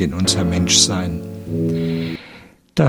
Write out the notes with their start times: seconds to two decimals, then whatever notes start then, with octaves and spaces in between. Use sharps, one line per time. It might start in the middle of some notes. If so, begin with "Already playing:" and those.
0.24 G2 F3 A3 C#4
1.47 E2 G#2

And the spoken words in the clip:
in unser Menschsein. Da